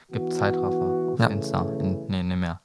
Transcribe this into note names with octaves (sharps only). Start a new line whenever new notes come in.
E3 B3 F#4
C#3 E3 A3